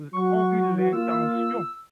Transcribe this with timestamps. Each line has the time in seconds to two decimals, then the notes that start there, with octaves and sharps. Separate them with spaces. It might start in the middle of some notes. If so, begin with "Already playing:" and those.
0.13 F#3 F#4 C#6
0.92 A#3 F4 E6